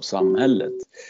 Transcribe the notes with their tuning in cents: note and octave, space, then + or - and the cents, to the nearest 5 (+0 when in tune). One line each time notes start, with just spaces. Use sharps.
F#4 +40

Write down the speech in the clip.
samhället.